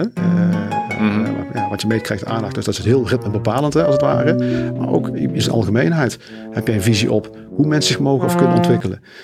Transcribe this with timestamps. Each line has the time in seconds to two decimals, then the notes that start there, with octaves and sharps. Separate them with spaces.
0.17 F3
0.53 A3
0.71 G#5
0.91 F#5
1.26 C#4
1.57 G#5
1.91 B4
2.28 C3
2.78 A#2
3.12 A#2
3.79 D5
4.13 B2
4.51 E4
4.76 C4
5.00 A3
5.29 E3
6.28 A2
7.48 F#2
8.20 F3